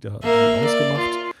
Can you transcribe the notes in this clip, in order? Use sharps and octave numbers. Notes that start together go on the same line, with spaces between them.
A#3 E5
D5
F4